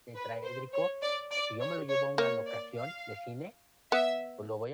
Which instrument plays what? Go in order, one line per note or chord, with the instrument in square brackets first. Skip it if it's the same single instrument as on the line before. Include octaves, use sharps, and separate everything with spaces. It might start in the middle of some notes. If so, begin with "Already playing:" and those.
[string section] B4
C5
C#5
D5
D5
C#5
C#5
[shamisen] A#3 [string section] C#5
[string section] D5
F5
[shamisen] B3 [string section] E5